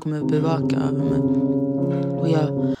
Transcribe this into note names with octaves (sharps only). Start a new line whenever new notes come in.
C3 D#3
C#3
C3
C#3
C#3
C3
C3
C#3
C#3 F3
C#3
C3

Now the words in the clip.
kommer bevaka över mig. Och jag,